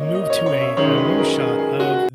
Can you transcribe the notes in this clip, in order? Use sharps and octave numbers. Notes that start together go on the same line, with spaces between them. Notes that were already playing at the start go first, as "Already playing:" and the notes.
Already playing: A#2 F#3 A#3 C#5 D#5
D#5
C#5
C#5
E5
F#2 D#3 G#3 C#5
B4
G#4
A#4
G#4
G#4
F#4